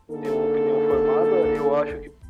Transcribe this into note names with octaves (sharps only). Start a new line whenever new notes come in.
D3 A#3 D#4 G#4 A4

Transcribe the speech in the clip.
tem uma opinião formada. Eu acho que,